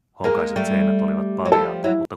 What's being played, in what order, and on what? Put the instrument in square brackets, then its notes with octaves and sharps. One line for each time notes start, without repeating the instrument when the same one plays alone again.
[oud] G#3 A#3 [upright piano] A#4
[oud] G3 A3
F#3
[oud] F3 G3 [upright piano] A4
[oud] F#3 [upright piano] E4